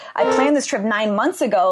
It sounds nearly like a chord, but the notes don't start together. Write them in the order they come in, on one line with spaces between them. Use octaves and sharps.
A#4 C4 A4